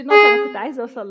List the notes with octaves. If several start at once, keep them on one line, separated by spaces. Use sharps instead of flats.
G#4